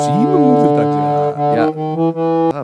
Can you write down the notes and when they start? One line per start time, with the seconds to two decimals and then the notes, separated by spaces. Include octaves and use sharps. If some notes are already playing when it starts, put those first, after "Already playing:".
Already playing: D3
1.33 D3
1.54 D#3
1.73 D#3
1.94 E3
2.13 E3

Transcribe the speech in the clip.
símum nú til dags? Ja. já, það